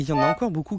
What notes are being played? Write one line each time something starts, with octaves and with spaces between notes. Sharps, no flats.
D#5 F#5 A5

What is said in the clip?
il y en a encore beaucoup